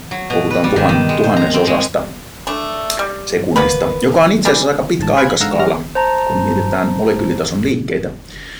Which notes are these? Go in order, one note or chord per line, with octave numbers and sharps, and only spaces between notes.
F#3
B2
B4
G3
D#3
D#3
G#3
C5
A#5
C4
G#3
A3 D4
G3
A#3 B3 B4
E3 G3 D4
A1 G#2 A5
G#4 C5 F5 B5 F#6 G#6
G#2 D3 F5 F#5 A#5 E6
F#2 G3 F6 A#6
C5 A5 A#5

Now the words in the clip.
puhutaan tuhan, tuhannesosasta sekunnista, joka on itse asiassa aika pitkä aikaskaala, kun mietitään molekyylitason liikkeitä,